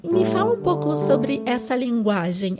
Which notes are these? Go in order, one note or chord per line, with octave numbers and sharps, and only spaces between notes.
A2 G3
D3
G3
A3